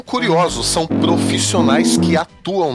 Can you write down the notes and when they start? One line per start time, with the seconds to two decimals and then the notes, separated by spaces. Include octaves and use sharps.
0.18 E3
0.49 G1
0.90 F#1 G#2
1.58 E2 A#3
1.98 F#2 F3